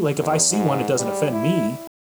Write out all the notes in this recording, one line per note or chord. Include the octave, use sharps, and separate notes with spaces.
E2
G#2
G3
E4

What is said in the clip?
Like if i see one it doesn't offend me